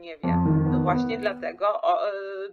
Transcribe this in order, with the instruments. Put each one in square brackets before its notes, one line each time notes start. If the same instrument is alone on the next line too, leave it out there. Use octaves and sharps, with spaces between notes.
[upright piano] F2
D#3
B3
B3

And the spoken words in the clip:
nie wie? No właśnie dlatego, o, e,